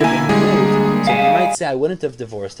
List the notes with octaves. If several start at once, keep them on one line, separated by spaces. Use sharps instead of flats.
D3 A#3 E4 G#5
G3 G#3 G#4
F5 G#5